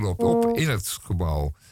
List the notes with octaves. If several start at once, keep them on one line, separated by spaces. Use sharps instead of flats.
A#3